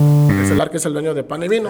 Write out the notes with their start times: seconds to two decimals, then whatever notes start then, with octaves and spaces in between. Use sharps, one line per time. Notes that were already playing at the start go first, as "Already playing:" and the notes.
Already playing: D3
0.29 G2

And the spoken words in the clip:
Es el Arqui, es el dueño de pan y vino.